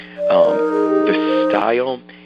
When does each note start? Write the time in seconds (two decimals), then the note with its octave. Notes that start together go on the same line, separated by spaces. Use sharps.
0.18 D5
0.45 D#4 A#4
0.72 G#4
0.86 G4
1.00 G#4
1.14 A#4
1.28 C5